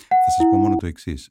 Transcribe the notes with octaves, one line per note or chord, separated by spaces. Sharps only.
F#5
E4